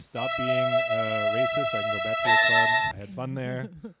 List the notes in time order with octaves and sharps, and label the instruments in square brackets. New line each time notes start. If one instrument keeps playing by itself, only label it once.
[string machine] E5
[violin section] A5 A#6